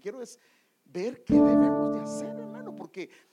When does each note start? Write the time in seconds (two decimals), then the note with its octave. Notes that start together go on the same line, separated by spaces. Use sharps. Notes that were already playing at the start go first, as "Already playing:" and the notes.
1.30 A3 D4